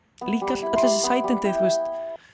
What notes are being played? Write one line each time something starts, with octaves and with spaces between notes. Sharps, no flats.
B3
G3
B5
E4
C6
G3
B3 B5
G3
E4 G5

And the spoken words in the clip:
líka all, öll þessi sætindi, þú veist